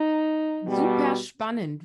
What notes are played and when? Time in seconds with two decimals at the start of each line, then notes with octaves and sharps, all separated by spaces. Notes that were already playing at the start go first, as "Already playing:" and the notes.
Already playing: D#4
0.68 B2 G3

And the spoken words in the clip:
Super spannend.